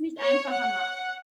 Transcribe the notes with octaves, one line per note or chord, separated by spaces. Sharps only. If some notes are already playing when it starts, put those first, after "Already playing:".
C#5
F#5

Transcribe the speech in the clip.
nicht einfacher macht.